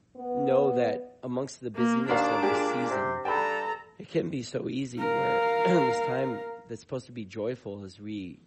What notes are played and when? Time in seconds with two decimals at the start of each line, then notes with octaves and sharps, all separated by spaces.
0.16 B3
1.75 A#3
2.09 D#2 D4 A#4 D5 F5 D6
2.43 A#2 G#3 G4
2.90 C3
3.25 G2 A4 G5 A#5 B5
4.99 A#4 F5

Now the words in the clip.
know that amongst the busyness of the season, it can be so easy where this time that's supposed to be joyful as we